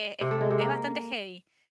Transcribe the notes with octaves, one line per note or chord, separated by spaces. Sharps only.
C3
A3
G#3
C3
A#3